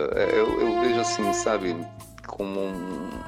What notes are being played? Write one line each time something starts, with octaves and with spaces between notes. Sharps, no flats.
E4
F4